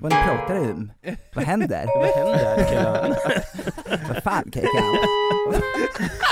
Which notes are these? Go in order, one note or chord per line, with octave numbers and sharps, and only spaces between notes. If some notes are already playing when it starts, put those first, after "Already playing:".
A#2 D3 A#3 G#4 B4 G#5
C#5 D#5 A#5
G#4 B5
C5